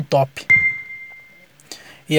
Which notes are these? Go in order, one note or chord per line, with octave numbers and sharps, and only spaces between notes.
C7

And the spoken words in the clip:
top. E